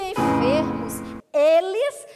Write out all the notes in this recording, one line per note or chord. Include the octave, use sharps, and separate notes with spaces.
F2 A2 C#3 G#4 B4